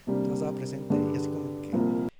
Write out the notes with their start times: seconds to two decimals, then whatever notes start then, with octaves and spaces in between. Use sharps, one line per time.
0.07 C3 G3 A#3 D4
0.90 G2 D3 G3 D4 G#4
1.73 C2 A#2 F3 A#3